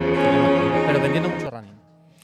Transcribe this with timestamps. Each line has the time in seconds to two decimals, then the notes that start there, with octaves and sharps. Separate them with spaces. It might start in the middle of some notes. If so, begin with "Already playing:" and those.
Already playing: E2 C#3 F3
0.14 C#4
0.74 D#4